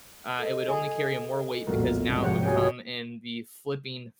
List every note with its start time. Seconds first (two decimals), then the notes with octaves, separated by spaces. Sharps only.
0.39 A4 D#5
0.69 G#4
1.67 A#1 E2 A2 F#4 A#4
2.08 C2 G#2
2.22 F3 G4 C#5 F#5 G5
2.43 A#3 F4 F#4 G#4 C#5 G5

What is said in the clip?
uh, it would only carry more weight because now it would come in the flipping